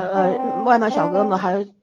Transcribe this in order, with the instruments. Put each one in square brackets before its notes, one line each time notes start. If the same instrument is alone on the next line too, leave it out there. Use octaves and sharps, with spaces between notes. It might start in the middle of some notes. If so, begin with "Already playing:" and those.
[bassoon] D4
C4
B3
C4
C4
D4
C4